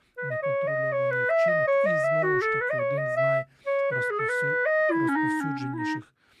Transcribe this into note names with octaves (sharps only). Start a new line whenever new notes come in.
B4
D#5
C#5
D#5
C#5
B4
E5
D#5
C#5
D#5
E5
F#4
A4
B4
D#5
C#5
D#5
E5
C#5
B4
G#4
A4
B4
D#5
E4
C#4
D#4
C#4
C#4
E4
D#4